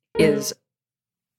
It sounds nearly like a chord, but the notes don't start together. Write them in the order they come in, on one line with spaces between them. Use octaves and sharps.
A#4 G#3 A4